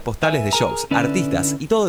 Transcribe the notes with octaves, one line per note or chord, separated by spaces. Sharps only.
B4 E5 G#5
G#4 A#4 G#5 A#5
D3 C#4 E4 B4 D5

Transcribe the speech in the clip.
postales de shows, artistas y todo